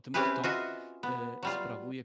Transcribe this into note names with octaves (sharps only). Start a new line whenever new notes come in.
C4 C#4 E4 G4 G#4 B4
F4 F#4 D#5 E5
B3
F#3 G3 F4